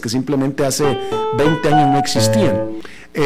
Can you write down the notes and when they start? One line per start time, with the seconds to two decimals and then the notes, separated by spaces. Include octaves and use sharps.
0.84 G4
1.12 A4
1.45 B4
1.71 F#5
2.15 A2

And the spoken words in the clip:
que simplemente hace 20 años no existían.